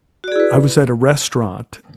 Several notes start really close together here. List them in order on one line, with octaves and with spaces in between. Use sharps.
F#4 D5 G#4 E4 B4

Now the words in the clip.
I was at a restaurant,